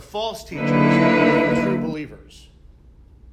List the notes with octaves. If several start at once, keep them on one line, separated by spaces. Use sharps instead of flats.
D3 F#3 A#3 D#4 E4 B4